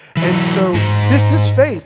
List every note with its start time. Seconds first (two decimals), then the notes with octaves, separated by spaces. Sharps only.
0.17 E3 F#3
0.74 G#2 G#3